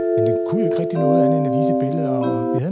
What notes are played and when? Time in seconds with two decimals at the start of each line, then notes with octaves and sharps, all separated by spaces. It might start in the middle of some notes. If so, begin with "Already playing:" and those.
Already playing: F4 A4 E5
0.95 C4 G4 D5 F5
2.21 B3 E4 G4 C5 F5